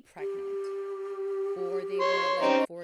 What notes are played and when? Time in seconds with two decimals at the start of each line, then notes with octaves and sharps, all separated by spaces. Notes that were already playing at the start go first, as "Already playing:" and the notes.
0.19 G4
2.01 C#5 C6
2.42 G3 C4 C#4 D#4